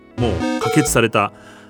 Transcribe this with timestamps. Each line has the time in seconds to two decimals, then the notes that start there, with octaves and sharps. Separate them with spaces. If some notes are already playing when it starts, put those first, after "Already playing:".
0.18 E2 A2
0.40 B3 D#4 C5
0.62 A4 A#4 F#5
0.87 A1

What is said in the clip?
もう可決された